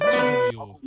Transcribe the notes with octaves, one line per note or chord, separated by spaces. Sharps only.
D5
B4
B3
B4